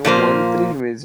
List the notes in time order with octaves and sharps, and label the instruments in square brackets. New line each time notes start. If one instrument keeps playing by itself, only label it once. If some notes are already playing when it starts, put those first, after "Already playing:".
[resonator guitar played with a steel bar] A#2 F3 A#3 C5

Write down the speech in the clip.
um ano e três meses